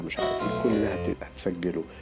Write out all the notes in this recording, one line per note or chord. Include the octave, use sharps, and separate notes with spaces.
E4 F#4 D#5
B1 A3 F4
D#2 D4
F2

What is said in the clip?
مش عارف إيه. كل ده هتسجله.